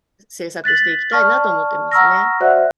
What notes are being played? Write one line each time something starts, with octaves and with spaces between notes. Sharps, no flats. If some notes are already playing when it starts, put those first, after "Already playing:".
F#6 A6 B6 F#7
D5 A5 C#6 F6
F#5 A#5 C#6 E6 F6 A#6
F#4 C5 D5 E5 F#5 F#6